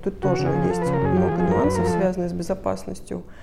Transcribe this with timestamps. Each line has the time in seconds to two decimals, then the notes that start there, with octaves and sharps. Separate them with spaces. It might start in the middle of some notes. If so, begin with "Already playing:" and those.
0.23 C#3 F#4
0.39 C#3
0.46 G#4
0.55 F3
0.70 F3 A4
0.82 C#3 B4
0.93 A#4
1.02 F#2 G#4
1.17 F3 G4
1.28 G#4
1.32 F3
1.39 G#4
1.48 F#2 A#4
1.64 F#2 B4
1.75 F3 A#4
1.87 A4